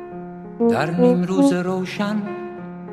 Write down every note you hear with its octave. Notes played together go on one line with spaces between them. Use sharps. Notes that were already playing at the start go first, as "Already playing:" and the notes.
A#3
B3
C#4